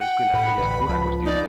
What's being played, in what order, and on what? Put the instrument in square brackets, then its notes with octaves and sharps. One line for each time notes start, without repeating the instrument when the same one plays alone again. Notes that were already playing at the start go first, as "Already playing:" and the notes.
[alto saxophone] F#5 [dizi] G5
[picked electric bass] A2 [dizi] B5
[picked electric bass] A1 D2 [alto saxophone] B4
[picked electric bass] C#2 F3
[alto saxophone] D#4 [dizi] D5